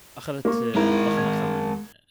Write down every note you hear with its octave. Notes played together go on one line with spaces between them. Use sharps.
A#3 C#6
G#3 D#4 E4 G#4 A#4
G#6